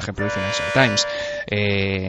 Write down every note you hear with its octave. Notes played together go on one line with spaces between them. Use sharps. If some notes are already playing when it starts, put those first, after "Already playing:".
A#3 B4 D5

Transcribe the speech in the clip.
ejemplo el Financial Times. Eh,